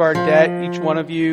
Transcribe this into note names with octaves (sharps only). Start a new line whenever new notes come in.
F3